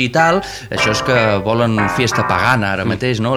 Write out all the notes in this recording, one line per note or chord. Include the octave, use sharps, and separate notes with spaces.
F#4 G4 G5 G#5
C2 D3 E3 C4 A#4
A4 B4 D5 A5
F2 C#3 F#3 C4 D#4
B2 F3 G3 F#4